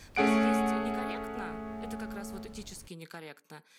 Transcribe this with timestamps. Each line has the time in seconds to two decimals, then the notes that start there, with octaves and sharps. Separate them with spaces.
0.16 A3 C#4 G#4 F#5 D7